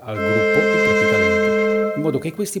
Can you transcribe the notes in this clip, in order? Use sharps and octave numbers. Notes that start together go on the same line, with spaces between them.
G#3 A4 C5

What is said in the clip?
al gruppo i propri talenti in modo che questi